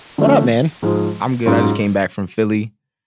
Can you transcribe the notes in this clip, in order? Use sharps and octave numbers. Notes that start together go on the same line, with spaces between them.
D3 F3 A3 C#4
G#2 F3 G#3
G#2 F#3 C#4 F4